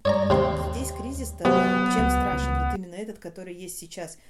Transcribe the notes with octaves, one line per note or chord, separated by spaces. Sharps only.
G2 C#5 D5 A#5
D#2 C3 C4 C6
C3 F#3 B3
C#2
C#2